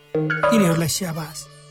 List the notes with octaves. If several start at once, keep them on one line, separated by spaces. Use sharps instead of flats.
D#3
F6 F#6 G#6 C#7
C#5 D5 B5 D#6 F6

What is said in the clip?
तिनीहरूलाई स्याबास